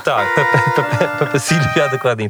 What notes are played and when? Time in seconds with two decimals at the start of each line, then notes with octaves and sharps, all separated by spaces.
0.17 F4 A#4 B4 F5 A#5 B5
0.82 D4 F5 A5
1.48 D#5 G5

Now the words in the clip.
Tak, Pepe, Pepe, Pepe Silvia, dokładnie.